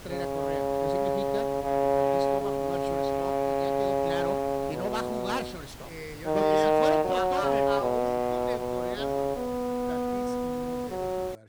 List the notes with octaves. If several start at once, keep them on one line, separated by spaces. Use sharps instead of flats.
C#3
C#3
C#3
B2
D#3
F#3
C#3
B2
B2
C#3
B3
F#3